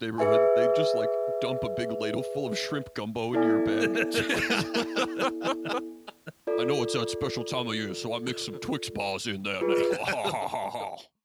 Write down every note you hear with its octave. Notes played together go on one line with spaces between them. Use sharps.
G#4 B4 E5 G#5
B3 E4 A4 D5 G#5
F4 A4 D5
F4 G#4 B4